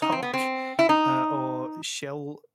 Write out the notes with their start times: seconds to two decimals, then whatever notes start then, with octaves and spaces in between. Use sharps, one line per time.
0.02 D#4
0.12 C4
0.22 B3
0.34 C4
0.79 E4
0.89 D#4